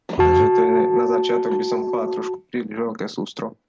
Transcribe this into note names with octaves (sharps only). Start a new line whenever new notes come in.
F#4 A5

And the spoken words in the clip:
Aha. Takže to je na začiatok by som povedal trošku príliš veľké sústro.